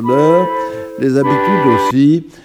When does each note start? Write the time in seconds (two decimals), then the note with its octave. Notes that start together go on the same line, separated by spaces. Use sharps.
0.05 E4 A4 C5 B5
1.22 D4 G4 B4 B5